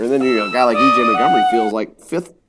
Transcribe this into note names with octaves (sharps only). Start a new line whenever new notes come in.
E6
D5 D#6
F#5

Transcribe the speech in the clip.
And then you got a guy like EJ Montgomery feels like fifth,